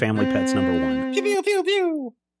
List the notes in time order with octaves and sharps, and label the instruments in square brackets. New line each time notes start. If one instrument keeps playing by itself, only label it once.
[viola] C4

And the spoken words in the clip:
Family Pets number one. Pew pew pew pew.